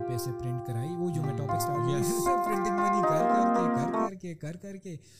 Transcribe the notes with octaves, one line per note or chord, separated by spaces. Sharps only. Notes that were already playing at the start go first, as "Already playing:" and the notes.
Already playing: F4 G4
G4
F4
F4
G4
F4
F4
G4
F4
D#4
A#3
C4
A#3
A3